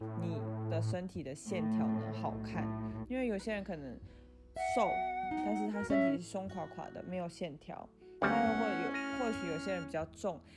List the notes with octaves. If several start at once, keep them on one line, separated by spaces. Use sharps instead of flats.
A2
A2
A2
E5 F#5
D#4
A#4
C#4 E5
D2 G3 A3 B3 C#4 F#5 G#5
F6 A#6 D#7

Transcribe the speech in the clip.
你的身体的线条能好看，因为有些人可能。瘦，但是他身体是松垮垮的，没有线条。但是或有或许有些人比较重，